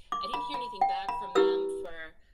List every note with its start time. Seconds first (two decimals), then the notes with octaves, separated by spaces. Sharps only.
0.12 D6
0.34 B5
0.54 B5
0.81 G5
1.09 B5
1.35 E4 G4 B4 E6